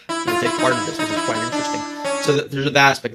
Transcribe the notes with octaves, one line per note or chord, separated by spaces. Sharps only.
E4
F4
E4
D#4
E4
D#4
D#4
E4
E4
D4
C#4